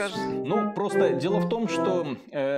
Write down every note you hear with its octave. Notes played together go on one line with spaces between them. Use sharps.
C3 D#3 G3 A3 A4
G#3 G#4
C#3 F3 G3 G4
F3 F4
C3 E3 F3 E4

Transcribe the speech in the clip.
Кажется... Ну, просто дело в том, что э,